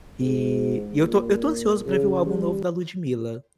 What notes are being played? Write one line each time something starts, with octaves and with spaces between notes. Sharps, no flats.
G#2
A#2
C#3
G3